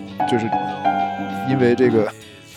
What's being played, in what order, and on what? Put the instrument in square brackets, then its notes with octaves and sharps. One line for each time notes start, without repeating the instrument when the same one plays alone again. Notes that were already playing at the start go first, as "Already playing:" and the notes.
Already playing: [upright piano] G2
D3 F#5 G#5
G2 F#5 G#5
G2 F5 G5
G2
G2
D3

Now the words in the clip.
就是因为这个